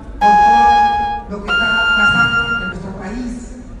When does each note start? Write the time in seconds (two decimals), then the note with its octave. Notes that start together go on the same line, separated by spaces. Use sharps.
0.22 G#5
1.49 F6